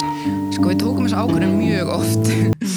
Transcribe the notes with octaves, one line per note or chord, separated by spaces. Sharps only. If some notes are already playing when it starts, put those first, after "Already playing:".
Already playing: D3 A#5
G2
G2
G2
E3
E3
A2
A2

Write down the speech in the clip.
Sko við tókum þessu ákvörðin mjög oft.